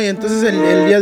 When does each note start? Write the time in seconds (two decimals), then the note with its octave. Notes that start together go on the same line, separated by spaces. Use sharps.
0.15 A3
0.52 D#4 A#4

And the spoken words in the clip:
y entonces el, el día